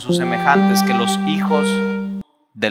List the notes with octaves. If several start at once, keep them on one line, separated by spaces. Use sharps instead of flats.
F3
G4
G3
A#4